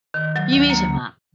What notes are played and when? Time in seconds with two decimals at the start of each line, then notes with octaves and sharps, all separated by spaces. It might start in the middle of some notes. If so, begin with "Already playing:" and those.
0.14 D#3
0.36 F#3
0.53 D2
0.70 A#3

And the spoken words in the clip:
因为什么？